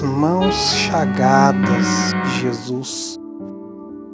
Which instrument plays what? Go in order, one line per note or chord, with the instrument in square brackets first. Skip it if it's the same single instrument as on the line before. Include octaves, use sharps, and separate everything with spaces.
[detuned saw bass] C2 [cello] D3 E4 [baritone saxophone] G#4
[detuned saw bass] G2 [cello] G3 [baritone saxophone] F#4
[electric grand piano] G#2 F#3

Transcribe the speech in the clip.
mãos chagadas de Jesus.